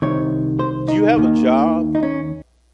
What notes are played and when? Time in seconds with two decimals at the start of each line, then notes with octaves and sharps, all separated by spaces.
0.02 C2 C3 D#3 C#5
0.59 C5
0.88 D#4
1.16 D#2 D#3 A#3
1.95 D#4
2.03 C#4